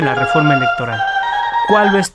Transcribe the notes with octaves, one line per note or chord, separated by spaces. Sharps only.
G#4
F5
G5
G5
A#5
G#5
A#5
A#5
G#5
G5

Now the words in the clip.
la reforma electoral. ¿Cuál ves